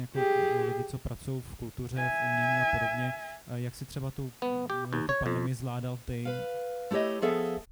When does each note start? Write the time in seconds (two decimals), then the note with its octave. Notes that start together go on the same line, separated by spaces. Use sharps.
0.16 G4 G#4
1.97 E5 G#5
4.42 B3
4.70 G4
4.93 D#2
5.09 C#5
5.26 F2
6.25 B4 F5
6.91 A3 E4 G4 C#5 D#5
7.22 F3 B3 G#4 A4 E5 F5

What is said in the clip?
jako lidi, co pracují v kultuře, v umění a podobně. Uh, jak si třeba tu, tu pandemii zvládal ty?